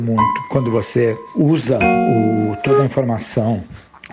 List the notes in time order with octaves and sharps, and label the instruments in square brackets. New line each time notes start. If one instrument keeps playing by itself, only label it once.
[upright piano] B5 C6
[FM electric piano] F#3 A#3 F#4 [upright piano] F5 D#7
[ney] G#4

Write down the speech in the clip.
muito quando você usa o, toda a informação